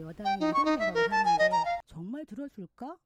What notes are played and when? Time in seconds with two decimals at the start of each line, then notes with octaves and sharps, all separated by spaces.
0.25 G5
0.40 D#4
0.54 C#6
0.65 D#4
0.79 E5
0.94 A#4
1.11 A5
1.25 G#5
1.39 D#5
1.52 A#5
1.65 F5